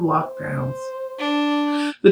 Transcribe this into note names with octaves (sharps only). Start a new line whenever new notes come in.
C5
D4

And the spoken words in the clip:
lockdowns. The